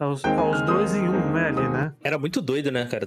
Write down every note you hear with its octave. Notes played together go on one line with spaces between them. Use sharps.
D#2 D#3 G#3 C4 G5
G#5
F6
D#2 D#3 G#3 C4 D#6
D#2 D#3 G#3 C4
D#3 G#3 C4 D#6